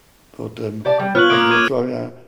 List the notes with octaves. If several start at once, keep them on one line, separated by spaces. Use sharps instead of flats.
G4 D5 A5
G3
B3 F4 C#5 F6 F#6 F#7
A#3 C#4 A#4 D6 D#6 D7
D6 G#6 D#7